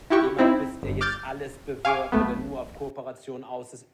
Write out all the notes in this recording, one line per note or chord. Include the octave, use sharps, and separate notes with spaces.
E4 F#4 G4 C#6
C4 D#4 E4
G1
D6 F6 G6 A6
F5 G#5 C#6 D6
B1 A3 B3